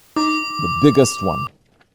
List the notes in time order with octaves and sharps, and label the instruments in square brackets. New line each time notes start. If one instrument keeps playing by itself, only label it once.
[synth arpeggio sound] D#4 [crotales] D6